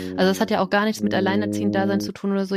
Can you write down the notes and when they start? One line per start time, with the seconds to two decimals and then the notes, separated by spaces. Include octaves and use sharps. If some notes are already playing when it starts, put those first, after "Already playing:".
Already playing: F#2
0.98 G#2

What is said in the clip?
Also das hat ja auch gar nichts mit Alleinerziehend-Dasein zu tun oder so.